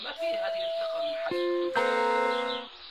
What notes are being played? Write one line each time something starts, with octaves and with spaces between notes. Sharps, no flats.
E5
F4 C5
A#3 C4 A4 B4 A#5 G6